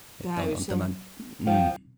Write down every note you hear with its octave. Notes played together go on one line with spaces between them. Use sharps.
F3 G5